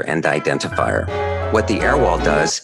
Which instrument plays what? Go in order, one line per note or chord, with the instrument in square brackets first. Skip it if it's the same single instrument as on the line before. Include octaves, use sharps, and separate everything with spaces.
[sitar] E4
[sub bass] F2 [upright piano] F#6 G6 D7
[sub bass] F2 [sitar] A#2 F#3 [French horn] G#4
[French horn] C4 [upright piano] C#5 E5 E6
[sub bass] A#1 [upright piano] B2 F#6 [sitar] F3 [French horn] F#4
[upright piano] D3 A3 [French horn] D#3 [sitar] A#3 G#4